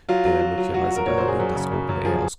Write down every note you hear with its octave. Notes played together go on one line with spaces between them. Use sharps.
F#3 F4
F#3
F#3
F#3
F#3 F#4
F#4
F#3
A#4
A#2 C#5
C5
F#3 G#4
F#2
C#3
F#2
F#2
F3 G#4